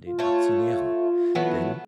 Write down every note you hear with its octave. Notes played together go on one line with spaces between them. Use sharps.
F4
A3 C#5
E3 F#3 A3 B3